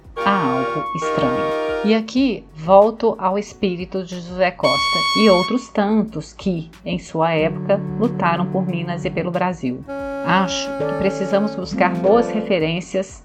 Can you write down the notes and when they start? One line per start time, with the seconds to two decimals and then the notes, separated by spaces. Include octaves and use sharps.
0.18 A#2 F4 G4 A#4 C#6
1.03 D#4 F4 G4 A#4
4.64 C#6
7.34 D3 F#3
9.88 C#4
10.79 D#3 A4 D5
11.71 F3 G3 A3 C4
12.04 A4 B4 D5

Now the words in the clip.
Há algo estranho. E aqui volto ao espírito de José Costa e outros tantos que, em sua época, lutaram por Minas e pelo Brasil. Acho que precisamos buscar boas referências